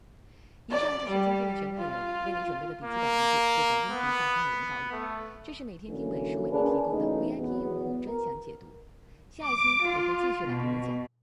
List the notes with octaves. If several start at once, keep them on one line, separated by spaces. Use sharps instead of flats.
D5
G3
F4
A#3
B3
A3
D3 E3 F#3 A#3 C#4
A#3 C#4 D4 G#4 B4
B1 C#3 E3 A3 D#4
E2 F#3 B3
A#4
D6
F4
B2